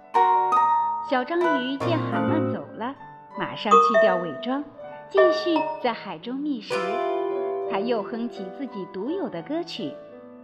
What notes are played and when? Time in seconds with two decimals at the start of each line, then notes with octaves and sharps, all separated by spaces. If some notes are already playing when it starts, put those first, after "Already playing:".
0.14 F#4 A#4 C6
0.52 A#5 D#6
1.41 E4 B4
1.80 A#2 C4 D4 E4 F4 A#4 D#5 C#6
2.12 A3 C#4 A4 C5 F5 F#6
2.28 A2 F#4 E6
3.71 A#4 C#6 D#6
3.94 E5
5.17 G#4 D#5
5.56 A#5
6.71 E4 F4 G4 B4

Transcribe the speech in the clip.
小章鱼见海鳗走了，马上去掉伪装，继续在海中觅食。他又哼起自己独有的歌曲